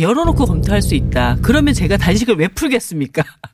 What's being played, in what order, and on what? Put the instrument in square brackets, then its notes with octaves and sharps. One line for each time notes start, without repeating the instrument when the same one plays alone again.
[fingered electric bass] F1 B1